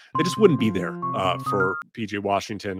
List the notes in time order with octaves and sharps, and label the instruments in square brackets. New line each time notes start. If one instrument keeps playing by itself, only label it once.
[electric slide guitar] C3 [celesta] C6
[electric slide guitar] C3
F3
F3
[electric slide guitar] C3 [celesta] C#6
[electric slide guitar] C3
[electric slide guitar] C3 [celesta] D#6
[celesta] F6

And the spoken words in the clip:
they just wouldn't be there uh, for PJ Washington.